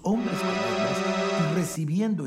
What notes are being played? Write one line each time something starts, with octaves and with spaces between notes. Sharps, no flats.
F#3 G3 E5 D#6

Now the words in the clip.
hombres con hombres y recibiendo